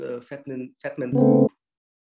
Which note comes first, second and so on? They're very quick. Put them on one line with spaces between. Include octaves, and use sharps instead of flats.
C#3 B3 C4 A3